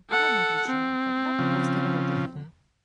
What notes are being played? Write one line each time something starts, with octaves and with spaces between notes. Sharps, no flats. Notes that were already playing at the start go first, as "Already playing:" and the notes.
A4 F#5
C4
C#3 F3